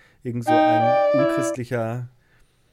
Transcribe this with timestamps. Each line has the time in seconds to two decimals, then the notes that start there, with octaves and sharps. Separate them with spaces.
0.48 D#4 G5
0.83 D5
1.19 E4